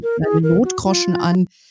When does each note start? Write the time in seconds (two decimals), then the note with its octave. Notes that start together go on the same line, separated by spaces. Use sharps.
0.03 A#4
0.23 G#4
0.43 A#4
0.64 F#4
0.85 F4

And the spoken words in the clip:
nicht deine Notgroschen an,